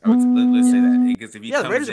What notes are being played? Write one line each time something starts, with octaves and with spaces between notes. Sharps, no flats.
A3
B3